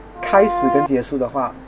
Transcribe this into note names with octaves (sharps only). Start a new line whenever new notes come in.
F4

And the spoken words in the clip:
开始跟结束的话，